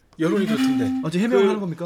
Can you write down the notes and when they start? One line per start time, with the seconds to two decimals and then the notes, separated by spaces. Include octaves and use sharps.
0.25 E4
0.35 G#3
0.46 A3
0.57 C4